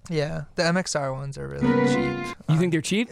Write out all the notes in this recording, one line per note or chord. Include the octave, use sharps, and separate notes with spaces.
C#3 G3 A#3 B3 A#4 B4
F4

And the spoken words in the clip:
Yeah, the MXR ones are really cheap. You Uh, think they're cheap?